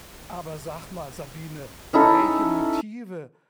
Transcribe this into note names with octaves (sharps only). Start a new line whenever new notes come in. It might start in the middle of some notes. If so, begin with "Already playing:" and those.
C#4 D#4 E4 A4